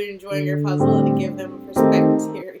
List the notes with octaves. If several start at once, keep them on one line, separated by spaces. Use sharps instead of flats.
D3
A2 G3 C4
D#3 A3 C4 D#4 G4 A#4